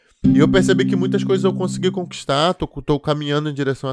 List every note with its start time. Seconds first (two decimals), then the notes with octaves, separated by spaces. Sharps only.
0.24 C3 G3 C4